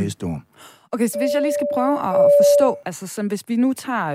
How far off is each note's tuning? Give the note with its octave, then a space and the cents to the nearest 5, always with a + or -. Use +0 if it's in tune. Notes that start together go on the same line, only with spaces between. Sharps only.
D5 -15
D5 -35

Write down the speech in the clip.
næste år. Okay, så hvis jeg lige skal prøve at forstå, altså som hvis vi nu tager,